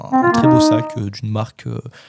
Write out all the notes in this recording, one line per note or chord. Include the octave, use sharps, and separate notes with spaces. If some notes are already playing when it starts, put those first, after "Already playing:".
C4
F4
A#3
D#4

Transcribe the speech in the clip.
très beau sac euh, d'une marque euh,